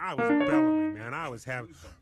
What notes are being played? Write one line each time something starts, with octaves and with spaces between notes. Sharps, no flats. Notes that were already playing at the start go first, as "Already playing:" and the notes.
A#3
D4
C#5
D#4